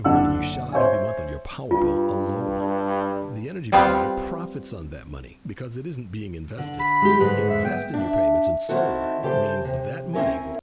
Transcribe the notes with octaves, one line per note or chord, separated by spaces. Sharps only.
F#1 D3 D4 F#5 E6
C5 C#5 E5 G#5
G2 F4
G3 B3 C4 F4 G4
D3
B5
G#3 G4
G#2 D3 G#3 B4
E5
B3 G5
D4 E5
D#3 C4 E4 F#4 A4
C#3 G4 A4 C5
C3
C4 C#4 E4 A#4 G#5